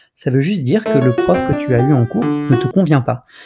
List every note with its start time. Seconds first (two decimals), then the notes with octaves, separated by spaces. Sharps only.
0.86 A3
1.01 C#5
1.18 F#4
1.34 C4
1.53 D4
1.78 G4
2.22 D3
2.52 F#4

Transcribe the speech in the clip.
Ça veut juste dire que le prof que tu as eu en cours ne te convient pas.